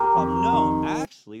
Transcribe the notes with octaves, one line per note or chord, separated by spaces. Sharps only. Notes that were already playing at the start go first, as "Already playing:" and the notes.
Already playing: G4 A#4
F2
D#3